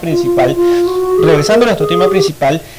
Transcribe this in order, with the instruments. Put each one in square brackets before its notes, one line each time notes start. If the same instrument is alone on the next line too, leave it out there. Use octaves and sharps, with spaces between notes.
[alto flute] F4
F4
F4
F#4
G#4
A4
A#4
G#4
F#4
G4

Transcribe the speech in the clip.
principal, regresando a nuestro tema principal,